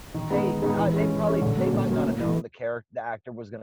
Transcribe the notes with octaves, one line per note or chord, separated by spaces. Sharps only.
D#3
G#3 B3 D#4
D#3
G#3 B3 D#4
E3
G#3 C#4
E3
G#3 C#4
D3
F#3 A#3 C#4
D3
F#3 A#3 C#4
A2
E3 A3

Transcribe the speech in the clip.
they, uh, they probably, they might not have known the character, the actor was going